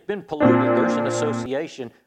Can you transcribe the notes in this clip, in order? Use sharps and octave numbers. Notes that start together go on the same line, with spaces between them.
A#2 C4 D4